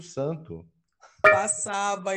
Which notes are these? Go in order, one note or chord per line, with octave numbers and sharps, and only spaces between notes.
D#5 D#6 F6 A6 A#6 D7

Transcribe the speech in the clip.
Santo. Passava,